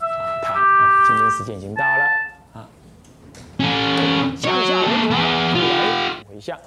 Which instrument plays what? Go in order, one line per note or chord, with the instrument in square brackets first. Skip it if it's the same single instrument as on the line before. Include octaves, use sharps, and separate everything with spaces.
[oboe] E5
G4
A5
[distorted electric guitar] C#4 A4
F#4 C#5
A#3 A4
B3 G#4
F4 G4